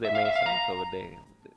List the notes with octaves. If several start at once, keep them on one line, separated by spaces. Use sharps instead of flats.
E5
F5
E5
F5
A#5